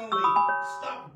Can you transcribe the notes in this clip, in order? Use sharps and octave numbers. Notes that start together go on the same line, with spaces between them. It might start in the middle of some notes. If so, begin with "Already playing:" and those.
G4 C#5 C#6 E6
B5 D#6
G#5 B5
C#5